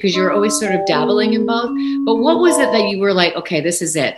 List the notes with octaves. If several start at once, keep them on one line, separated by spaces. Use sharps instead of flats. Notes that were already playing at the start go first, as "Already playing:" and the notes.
D4 D#5 C6 E6
G4 D5 G5
B3 G#4 A#4
C#4
B3 A4 A#4
B4 D#5 E5 A5 B5 C6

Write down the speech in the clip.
Because you're always sort of dabbling in both. But what was it that you were like, okay, this is it.